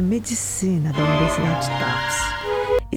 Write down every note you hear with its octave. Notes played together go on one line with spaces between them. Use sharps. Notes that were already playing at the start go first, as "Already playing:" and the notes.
D#2 D4 E4 C6 D#6
C3 F5 G#5
D4 A#5 C6 F6 F#6 G#6
G#4 B4